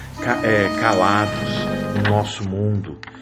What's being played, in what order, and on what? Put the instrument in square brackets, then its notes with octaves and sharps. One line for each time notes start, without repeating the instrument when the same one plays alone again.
[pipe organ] D4 E4 [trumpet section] D#5
[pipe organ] A3 D#4
[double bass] G1 G#3 [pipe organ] A#2
[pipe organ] C5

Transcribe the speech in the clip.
ca, é, calados no nosso mundo.